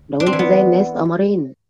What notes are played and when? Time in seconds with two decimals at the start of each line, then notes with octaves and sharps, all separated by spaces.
0.20 D4
0.26 C4
0.33 E3
0.39 B3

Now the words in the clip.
لو انت زي الناس قمرين.